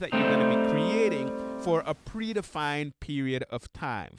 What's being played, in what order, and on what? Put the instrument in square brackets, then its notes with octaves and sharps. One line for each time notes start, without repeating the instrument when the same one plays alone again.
[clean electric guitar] G3 A3 C4 D#4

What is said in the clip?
that you're going to be creating for a predefined period of time.